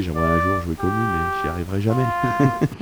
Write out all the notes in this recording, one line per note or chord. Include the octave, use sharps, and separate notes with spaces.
D5
G4
F4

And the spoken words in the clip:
J'aimerais un jour jouer comme lui, mais j'y arriverai jamais.